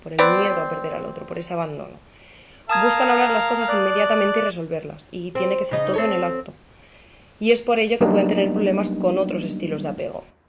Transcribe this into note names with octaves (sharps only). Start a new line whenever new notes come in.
B3 C4 D5
A#4 F5 A5 D#6 G#6
D5 F#6
C4
C#3 D#4
C4 A4 C#5
F#3 G3 A#3 B3 D4 D#4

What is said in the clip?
por el miedo a perder al otro, por ese abandono. Buscan hablar las cosas inmediatamente y resolverlas y tiene que ser todo en el acto. Y es por ello que pueden tener problemas con otros estilos de apego.